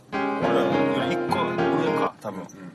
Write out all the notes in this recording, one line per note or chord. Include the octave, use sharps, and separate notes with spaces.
G#3 C#4 G4
C3 G3 A#3 C#4 F4
C#3 G#3 D#4 A#4 C#5
C4 F4 A#4
C3 F3 G#3
C3 F3 A#3 C#4 G4
C#3 G#3 D#4 A#4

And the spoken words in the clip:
俺らより一個上か多分、